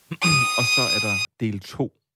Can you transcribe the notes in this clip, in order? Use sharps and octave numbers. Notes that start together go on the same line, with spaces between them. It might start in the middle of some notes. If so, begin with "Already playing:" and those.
D#6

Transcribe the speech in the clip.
og så er der del 2,